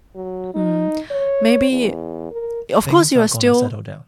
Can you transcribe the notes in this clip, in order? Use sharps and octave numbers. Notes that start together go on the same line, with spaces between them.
F#3
D#4
C#5
E2
A#4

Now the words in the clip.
mm, maybe of course you are gonna still down.